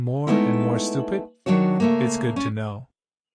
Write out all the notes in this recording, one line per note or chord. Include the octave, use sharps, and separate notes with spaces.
G#3 A3 B3 D#4 E4
D#3 F#3 D4 F#4 C#5
C#3 A3 A#3
C#4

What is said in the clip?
more and more stupid? It's good to know.